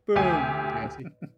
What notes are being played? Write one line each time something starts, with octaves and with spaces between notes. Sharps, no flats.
D2 G4 G#5 D#7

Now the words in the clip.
Pum. Y así.